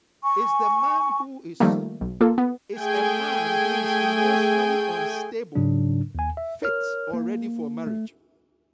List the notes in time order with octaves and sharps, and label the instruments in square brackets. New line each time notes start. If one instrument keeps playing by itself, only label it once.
[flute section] G#5 C#6
[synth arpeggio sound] D#3 F3 G3 A3 A#3
B1
A#3 F4 A4
B3
[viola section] A3 G#4 G5 G#5
[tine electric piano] G#2 C#3 F#3 D4
D#2 G#5
E5
A#4 C#5 F6
A#3
A3